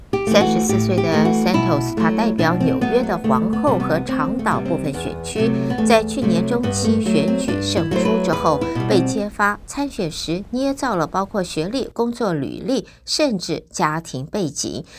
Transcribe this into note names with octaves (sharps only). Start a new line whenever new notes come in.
G4
E3 A3
F#4
A2 G4
G4
E3 A3
F#4
B2 E4
F#3 A3
B2 D4
C4
F#3 A3 B3
B3
D2 A3
B3
C3 G3
B3
D2 C4
A3
C3 G3 B3
C4
E2 B3
C3 F#3 A3
B3
E2 A3
C3 F#3 A3
G2 B3
A3
F#3 A3
C4
G2 D4
E4
F#3 A3 C5
B4
E2 B4
E4
B2 G3
C4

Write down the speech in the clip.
三十四岁的 Santos，他代表纽约的皇后和长岛部分选区，在去年中期选举胜出之后，被揭发参选时捏造了包括学历、工作履历，甚至家庭背景。